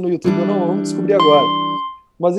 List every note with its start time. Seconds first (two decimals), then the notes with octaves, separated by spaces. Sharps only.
0.24 E3 G3 D4
1.20 C6